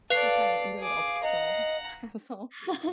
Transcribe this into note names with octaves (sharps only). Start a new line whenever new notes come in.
A4 B4 D5 F5 C7
G#4 D6
D#5 F#5 A#5